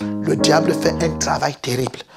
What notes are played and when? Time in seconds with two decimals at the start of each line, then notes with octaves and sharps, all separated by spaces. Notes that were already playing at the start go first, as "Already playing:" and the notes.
Already playing: G#2
0.38 D#3 G#3 C#4
0.84 D#2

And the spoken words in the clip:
Le diable fait un travail terrible